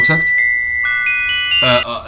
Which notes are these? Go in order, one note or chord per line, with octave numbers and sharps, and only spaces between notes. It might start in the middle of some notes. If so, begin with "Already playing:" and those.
Already playing: B6
C7
D6 F#6
D#7
F#7
F7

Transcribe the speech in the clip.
gesagt? Äh,